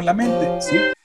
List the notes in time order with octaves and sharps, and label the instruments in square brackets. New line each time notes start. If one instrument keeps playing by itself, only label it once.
[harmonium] F3 F4 [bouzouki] C#4 G4
[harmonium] D#4 [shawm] C5